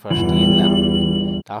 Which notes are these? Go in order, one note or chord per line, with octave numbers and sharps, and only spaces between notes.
G1 E2 E3 G3 F#7